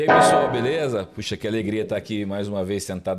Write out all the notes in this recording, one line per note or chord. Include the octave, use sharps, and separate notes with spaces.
G#1 F#2 B3 D#5 G5